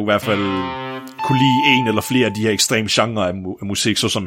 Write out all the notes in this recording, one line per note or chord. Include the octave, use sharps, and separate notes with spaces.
C3
A5